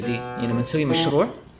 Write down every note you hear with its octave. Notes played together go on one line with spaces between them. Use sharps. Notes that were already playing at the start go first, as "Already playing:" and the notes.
B2
C5
E3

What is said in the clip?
دي. يعني لما نسوي مشروع